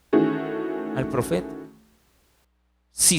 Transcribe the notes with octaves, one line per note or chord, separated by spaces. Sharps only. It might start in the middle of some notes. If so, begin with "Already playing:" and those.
D#3 E3 A3 C#4 F#4 G#4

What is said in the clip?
al profeta, si